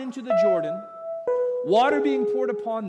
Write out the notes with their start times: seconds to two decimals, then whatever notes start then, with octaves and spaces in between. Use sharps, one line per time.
0.30 E5
1.27 B4
1.90 G#4